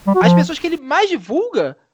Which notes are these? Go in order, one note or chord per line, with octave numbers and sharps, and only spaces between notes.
G3
F#4
F3